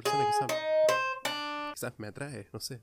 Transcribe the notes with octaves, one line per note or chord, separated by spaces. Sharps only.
G#4
D#4
C5
D4